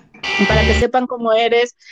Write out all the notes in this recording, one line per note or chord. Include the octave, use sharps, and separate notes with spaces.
F#2 G3
D2